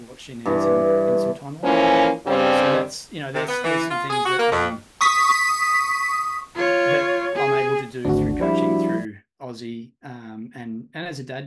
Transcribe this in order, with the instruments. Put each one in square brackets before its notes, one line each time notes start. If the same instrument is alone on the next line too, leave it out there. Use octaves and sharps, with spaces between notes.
[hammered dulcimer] G2 E3
[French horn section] E3 F3 A#3 C#4
G2 C#3 G3 C4
[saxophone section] C3
B3
E3
F4
G#4
F#4
A#3
F2
[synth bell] C#6 D#6 B6
[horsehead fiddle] F4 C#5
G#4
[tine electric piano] G#1 D2 [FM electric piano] D4 F#4
[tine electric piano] F3 G3 E4